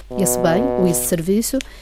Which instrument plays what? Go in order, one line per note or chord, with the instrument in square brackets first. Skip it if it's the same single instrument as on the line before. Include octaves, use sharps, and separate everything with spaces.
[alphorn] B2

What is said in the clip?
esse bem ou esse serviço